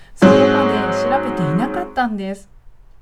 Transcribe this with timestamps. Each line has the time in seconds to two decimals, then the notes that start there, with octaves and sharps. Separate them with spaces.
0.22 G#2 F#3 G#3 C4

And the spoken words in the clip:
そこまで調べていなかったんです。